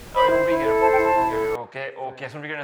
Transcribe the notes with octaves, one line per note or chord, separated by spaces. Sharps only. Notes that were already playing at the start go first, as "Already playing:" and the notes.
C5 B5
E4
E4
A4
C5 A5
G5
E4
A5
E4
A4